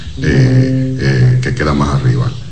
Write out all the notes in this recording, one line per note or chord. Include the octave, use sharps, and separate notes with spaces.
C3